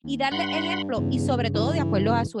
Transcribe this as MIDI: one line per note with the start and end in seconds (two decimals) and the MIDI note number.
0.04 0.24 39
0.31 0.91 43
0.31 0.82 78
0.31 0.82 83
0.31 0.82 84
0.97 1.32 40
0.97 2.27 43
0.97 2.27 49
1.55 2.28 52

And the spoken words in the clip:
Y darle ejemplo y sobre todo de acuerdo a su